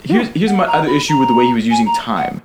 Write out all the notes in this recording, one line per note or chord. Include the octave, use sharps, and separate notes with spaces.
F#5
A#5
B5
A#5
G#5
A#5
F#5